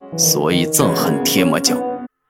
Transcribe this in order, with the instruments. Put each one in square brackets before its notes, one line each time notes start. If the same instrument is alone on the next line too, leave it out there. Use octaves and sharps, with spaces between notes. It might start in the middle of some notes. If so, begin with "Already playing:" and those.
Already playing: [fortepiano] G#3 C#4 F#4
[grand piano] E3
D#3
D#3
[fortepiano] C#3 G#3 C#4 F#4 C#5 [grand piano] E3
[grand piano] A#3
B3
C#4
B3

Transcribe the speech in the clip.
所以憎恨天魔教。